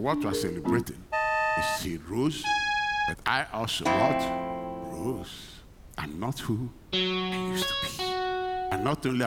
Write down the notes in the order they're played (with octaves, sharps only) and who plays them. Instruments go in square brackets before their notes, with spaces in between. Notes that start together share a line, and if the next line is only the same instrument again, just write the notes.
[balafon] D4
G#4 A#4
F#3 A#3 C4 F4
[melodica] D#5 A5
[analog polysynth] G#5
[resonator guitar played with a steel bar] F2 A2 C4 E4
[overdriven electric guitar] F#3
C#5
F#4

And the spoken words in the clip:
what we're celebrating is he rose, but I also what? Rose. I'm not who I used to be. And not only